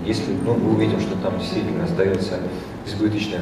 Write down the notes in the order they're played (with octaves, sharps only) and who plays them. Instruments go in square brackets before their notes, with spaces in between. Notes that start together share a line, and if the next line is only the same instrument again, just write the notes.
[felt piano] C#3
B2
C#3
[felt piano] E3 [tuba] F#3
[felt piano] E3
A3
B3
A3
F#3
[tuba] E3
A2
F#2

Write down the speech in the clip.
если ну, мы увидим, что там действительно остается избыточное